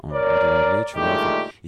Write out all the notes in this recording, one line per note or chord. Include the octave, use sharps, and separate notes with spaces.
A#4 C#5 D5
G2 A#2 D#3 G#3 A3 G4